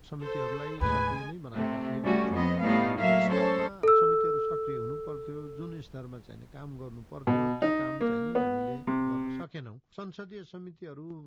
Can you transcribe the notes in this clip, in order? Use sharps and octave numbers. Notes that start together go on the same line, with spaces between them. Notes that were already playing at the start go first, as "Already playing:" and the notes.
A4 C5
D#2 A2 G#3 B4 G#5
C3 A3
G3 A3 C#4 F#4
F2 B3 D#5
A2 G3 A3 B3 D#4 F5
F#3 A#3 E5 F5
C#4 A4 C5
A4 E6
B2
D#4
A#3
B3
C3